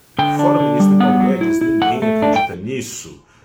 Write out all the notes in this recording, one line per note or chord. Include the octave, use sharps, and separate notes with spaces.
D3 G5
D4
D3
G3
B3 F#5
F#3
E4
E4
A3 F#5
A3
D4
G5